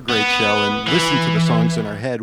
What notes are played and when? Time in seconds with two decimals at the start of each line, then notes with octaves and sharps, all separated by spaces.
0.10 B3
0.87 E3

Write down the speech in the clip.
great show and listen to the songs in our head